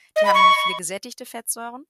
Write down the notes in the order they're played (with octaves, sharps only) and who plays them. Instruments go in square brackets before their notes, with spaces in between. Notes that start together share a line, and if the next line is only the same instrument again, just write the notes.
[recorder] D#5
B5
C#6